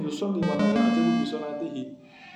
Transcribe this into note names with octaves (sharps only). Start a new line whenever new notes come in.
F3
G#3
A#3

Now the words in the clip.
yusolli wa la ya'jabu bisolatihi